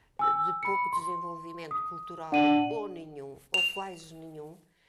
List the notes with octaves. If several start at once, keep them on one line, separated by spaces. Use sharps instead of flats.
G#5 E6
B5 C#7
C6
D#6
D4 F#5 D#7 F#7
F7